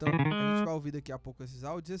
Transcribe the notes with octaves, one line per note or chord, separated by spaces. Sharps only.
D3
E3
C#3
D#3
G#3